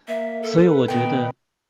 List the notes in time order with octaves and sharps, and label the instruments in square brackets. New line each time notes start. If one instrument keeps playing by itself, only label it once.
[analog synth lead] A#3 [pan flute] E5
[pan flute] A4
[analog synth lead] B4
[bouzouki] A#2 D#3 G5 [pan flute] B3